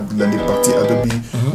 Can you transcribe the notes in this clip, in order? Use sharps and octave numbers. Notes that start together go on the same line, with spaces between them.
D#4 E4 G4 G#4
E3 B3 D4 E4
G5
D#3 G#3 G#5
D4 G4 G#4 D5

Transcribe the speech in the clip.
la- les parties Adobe Mhm.